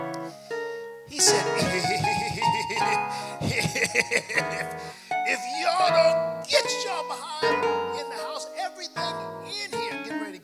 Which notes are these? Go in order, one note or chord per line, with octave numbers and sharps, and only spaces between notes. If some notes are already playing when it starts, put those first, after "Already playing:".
Already playing: C#3 E3 B3 C#5
A#4
F#4
C#3 E3 G#3 B3 G#4
G#4
A#4
D#5
C#5
F#5
G#5
A#5
A#5
C#3 G#3 B3 G#5
E2 D#3 G#3 B3
F#5
D#5
G#2 E3 A#3 E5
A#4
B4
F#2 C#3 G#3 B3 A#4
B4
A#4
G#2 E3 A#3
A#4
C#4
D#4